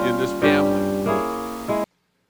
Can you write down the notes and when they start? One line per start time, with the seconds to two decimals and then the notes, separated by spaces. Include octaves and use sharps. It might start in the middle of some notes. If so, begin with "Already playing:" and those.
Already playing: G3 A#3 C#4 F4
0.42 G2 G3 C#4 G4
1.06 A#3 E4 G#4 C#5
1.68 G#3 E4